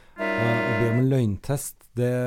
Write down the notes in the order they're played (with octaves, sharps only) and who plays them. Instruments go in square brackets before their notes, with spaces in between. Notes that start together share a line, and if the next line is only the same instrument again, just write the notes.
[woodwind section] F#2 G3 D#4 F4 E5